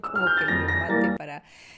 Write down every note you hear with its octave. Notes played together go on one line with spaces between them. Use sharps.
E6
F6
G6
A6
F2 A#6
A#6
E3 G3 A#3 A6